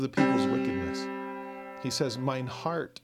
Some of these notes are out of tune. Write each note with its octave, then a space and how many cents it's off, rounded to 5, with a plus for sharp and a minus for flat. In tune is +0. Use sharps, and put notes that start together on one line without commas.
G3 +0 C4 +20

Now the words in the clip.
the people's wickedness. He says, Mine heart